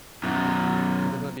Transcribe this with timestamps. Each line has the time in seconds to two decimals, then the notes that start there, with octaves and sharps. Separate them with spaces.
0.23 F#2 B2